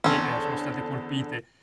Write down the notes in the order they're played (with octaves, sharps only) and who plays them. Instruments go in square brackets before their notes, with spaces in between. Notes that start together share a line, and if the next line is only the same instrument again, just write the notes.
[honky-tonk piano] E2 D3 A5 [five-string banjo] C4 C#4